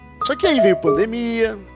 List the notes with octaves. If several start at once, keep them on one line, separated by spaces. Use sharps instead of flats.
D#6
D#5
E5
G#4